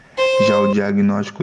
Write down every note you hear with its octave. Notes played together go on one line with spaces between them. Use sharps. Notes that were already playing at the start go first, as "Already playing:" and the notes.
C5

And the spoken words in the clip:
Já o diagnóstico